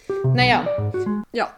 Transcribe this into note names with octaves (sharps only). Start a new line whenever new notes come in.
G4
C3
B1
B3
D5
G#2
F#4
G#3